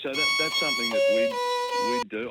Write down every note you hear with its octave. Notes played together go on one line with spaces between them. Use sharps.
C#6
C#6
C#5
B4
B4